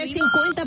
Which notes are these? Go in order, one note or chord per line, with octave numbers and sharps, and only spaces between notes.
F6